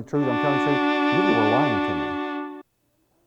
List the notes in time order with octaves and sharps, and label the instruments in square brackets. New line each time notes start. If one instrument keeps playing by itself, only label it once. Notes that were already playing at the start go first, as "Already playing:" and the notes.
[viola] D4 F#4